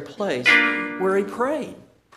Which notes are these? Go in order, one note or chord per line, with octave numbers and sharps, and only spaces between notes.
A#3 D4 F4 B4